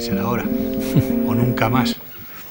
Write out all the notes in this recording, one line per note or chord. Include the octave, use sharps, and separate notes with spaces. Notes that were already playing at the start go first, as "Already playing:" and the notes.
Already playing: A#2
G3
D3
C3 A3
A#3
A3
A3
A#3
A3
A#3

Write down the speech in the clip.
ser ahora, o nunca más,